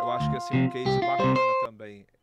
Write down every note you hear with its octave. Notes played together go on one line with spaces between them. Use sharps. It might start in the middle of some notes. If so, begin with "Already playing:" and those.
Already playing: F4
D2
C3 F3
C2 G4
F4
C3 G3 C5
C5